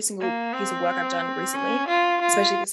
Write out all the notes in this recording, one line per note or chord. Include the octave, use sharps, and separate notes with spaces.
A#3
C4
C#4
F4
F4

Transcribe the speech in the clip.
single piece of work I've done recently, especially this